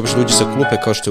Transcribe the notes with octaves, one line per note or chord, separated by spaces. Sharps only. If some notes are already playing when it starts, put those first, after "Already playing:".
D#3 F#3 G#3 C#4
A2 C#4 E4 G#4
D5 F#5 G#5 F#6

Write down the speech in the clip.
uopšte da uđe sa klupe kao što